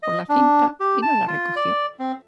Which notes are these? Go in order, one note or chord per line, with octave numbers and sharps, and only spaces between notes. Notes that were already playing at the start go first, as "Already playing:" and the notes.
D#5
D4
G4
A5
F4
D5
C4